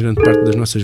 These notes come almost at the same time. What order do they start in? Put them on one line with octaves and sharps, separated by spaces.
G#4 A4 D#4 C5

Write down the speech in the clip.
grande parte das nossas